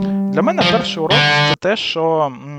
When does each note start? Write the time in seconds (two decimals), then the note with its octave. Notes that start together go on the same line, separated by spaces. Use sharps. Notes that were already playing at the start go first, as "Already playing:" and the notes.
Already playing: G3
0.61 F3
1.11 D3